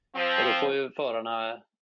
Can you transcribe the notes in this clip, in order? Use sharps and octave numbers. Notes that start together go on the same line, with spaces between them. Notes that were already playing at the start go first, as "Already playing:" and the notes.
F3 C4